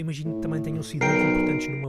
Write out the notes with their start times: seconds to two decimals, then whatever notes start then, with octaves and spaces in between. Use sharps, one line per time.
0.25 A2
1.01 B1 A#4 G5 C7 D7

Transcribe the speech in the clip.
imagino que também tenham sido muito importantes numa